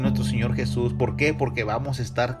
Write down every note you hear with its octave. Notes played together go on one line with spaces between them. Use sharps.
E2 C3 G#3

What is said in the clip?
nuestro Señor Jesús. ¿Por qué? Porque vamos a estar